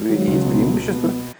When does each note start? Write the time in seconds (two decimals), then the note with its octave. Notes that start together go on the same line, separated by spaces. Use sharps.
0.10 F#3
0.27 C#2
0.43 B2
0.59 B3
0.77 B2
0.93 B3